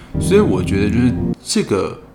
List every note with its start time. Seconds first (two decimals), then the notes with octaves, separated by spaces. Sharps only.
0.14 F2 D#3 G3
0.40 C3
0.66 F2
0.92 C3
1.07 G3
1.17 C3 F3 A#3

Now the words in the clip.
所以我觉得就是这个